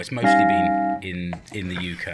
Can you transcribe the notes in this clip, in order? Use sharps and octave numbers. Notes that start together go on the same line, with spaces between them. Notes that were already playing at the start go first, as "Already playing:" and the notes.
G3 C#4 D#4 F5 G#5 A#6